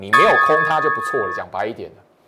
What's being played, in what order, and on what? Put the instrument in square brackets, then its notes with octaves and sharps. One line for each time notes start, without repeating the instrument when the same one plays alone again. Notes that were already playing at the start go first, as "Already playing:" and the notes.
[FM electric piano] C#6 D#6 G#6 A6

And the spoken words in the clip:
你没有空它就不错了。讲白一点的，